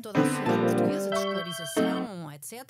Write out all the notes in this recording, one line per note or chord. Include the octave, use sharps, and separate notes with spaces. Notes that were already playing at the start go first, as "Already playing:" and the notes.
D3 B3 C4
A#2 F3 G3 A#3 A5
E5 C#6 G6
F#3 A3 C4 D#4